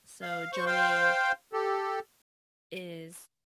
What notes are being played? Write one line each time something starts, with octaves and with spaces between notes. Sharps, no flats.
F5
C5 C#6
C5 F5 G5
G4 A4